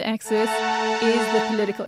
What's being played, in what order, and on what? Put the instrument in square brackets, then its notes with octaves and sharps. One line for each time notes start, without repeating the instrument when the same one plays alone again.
[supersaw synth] A3 A4 F#5 A5 A#5